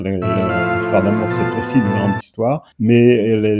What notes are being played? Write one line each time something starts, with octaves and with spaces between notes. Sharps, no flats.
A2 E5
F3 F5
A2
F3
B2 A5
B2
A2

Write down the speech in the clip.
L'histoire d'amour, c'est aussi une grande histoire, mais